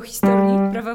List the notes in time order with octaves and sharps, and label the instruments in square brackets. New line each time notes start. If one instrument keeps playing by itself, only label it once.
[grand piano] G3